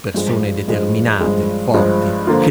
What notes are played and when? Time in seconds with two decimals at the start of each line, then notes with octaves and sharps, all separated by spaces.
0.14 G2 F3 G#3
0.68 G2 F3 G#3
1.21 G2 F3 G#3
1.74 G2 F3 G#3
2.27 D3 F3 A#3 F4